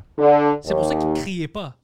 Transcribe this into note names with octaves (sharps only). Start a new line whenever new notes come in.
D3
D#2